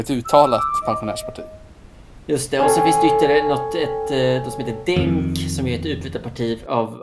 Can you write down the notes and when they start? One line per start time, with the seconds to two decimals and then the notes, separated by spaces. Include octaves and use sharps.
0.25 E6
0.57 D6
0.82 D#5
2.59 C#4 A4 G5
4.96 F2 D#3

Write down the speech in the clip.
ett uttalat pensionärsparti. Just det, och så finns det ytterligare något, ett, de som heter DENK som är ett utbytt parti av,